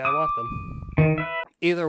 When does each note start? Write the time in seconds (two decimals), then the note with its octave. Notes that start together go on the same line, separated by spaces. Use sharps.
0.05 D6 D#6
0.98 D#3
1.18 B4 E5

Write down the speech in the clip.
I want them. Either